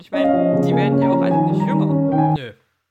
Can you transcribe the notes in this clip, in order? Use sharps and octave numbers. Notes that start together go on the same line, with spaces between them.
C#4 D#5
F5
F3 D#5
C#3
A#3 G#5
C#4
A#5
F3
D#3 G#5
G3
A#5
D#3
C#4
D#3 G5
G#5